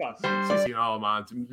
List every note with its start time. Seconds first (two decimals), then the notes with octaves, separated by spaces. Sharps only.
0.24 G3 C5
0.50 D5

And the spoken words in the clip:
Pass. Sì, sì, no, ma